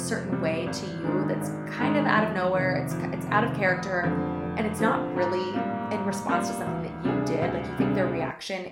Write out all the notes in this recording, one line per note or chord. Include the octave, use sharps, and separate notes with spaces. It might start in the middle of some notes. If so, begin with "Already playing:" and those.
Already playing: F2 C3
C3 G3
G#1
G#2 D#3 G#3 D4
G#1
G#2 D#3 G#3 D4
F2
C3 D#3
F2
C3 D#3
F1
F2 D3 F3 C4
F1
F2 D3 F3 C4
G#2
G3 A#3 F4
G#2
G3 A#3 F4
D2
C3 G3 D4 G#4
D2
C3 G3 D4 G#4